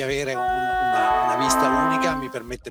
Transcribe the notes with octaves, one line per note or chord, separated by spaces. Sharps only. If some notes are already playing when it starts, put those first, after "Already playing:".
F#4
E4 A4 D#5
C4